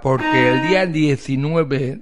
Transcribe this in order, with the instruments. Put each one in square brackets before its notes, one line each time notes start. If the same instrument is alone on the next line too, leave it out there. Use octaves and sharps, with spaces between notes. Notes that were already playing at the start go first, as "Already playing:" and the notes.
[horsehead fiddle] D#4 A#5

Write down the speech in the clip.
porque el día 19